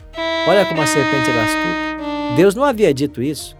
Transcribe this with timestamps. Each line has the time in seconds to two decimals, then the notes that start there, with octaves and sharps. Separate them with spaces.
0.15 E4
0.77 D#4
2.00 D4